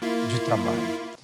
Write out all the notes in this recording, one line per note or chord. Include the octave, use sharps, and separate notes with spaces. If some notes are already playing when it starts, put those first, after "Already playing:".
A#3 E4 F4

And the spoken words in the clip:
de trabalho.